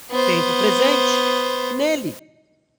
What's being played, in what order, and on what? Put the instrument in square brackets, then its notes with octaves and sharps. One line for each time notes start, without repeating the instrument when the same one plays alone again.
[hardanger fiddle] B3 C5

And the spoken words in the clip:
tempo presente, nele.